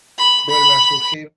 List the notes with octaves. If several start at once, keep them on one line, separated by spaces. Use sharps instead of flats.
B5
B5